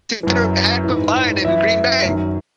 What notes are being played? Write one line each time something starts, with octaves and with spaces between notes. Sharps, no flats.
F#2 E3
G#2 E3
F#2 E3 E5
F#2 D#3 F#3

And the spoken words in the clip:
to get an adequate line in Green Bay?